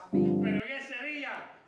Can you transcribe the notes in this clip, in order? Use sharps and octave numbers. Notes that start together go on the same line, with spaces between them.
G2 D3 F3 C4 F4